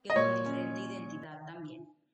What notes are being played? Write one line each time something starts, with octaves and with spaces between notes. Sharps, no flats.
D#5
A#2 C#5
C#4